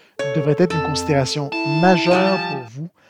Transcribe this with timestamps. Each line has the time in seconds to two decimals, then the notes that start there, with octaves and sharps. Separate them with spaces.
0.19 A4 C#5
0.70 F2 A4
1.53 E4 A5
2.11 F3 G3 G#5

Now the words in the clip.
devrait être une considération majeure pour vous